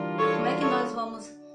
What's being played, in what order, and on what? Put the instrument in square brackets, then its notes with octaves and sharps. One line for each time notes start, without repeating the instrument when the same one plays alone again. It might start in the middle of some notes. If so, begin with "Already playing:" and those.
Already playing: [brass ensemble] E3 G3 D4 F4 A#4
[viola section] A4 C#5
A4 C#5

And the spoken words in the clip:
Como é que nós vamos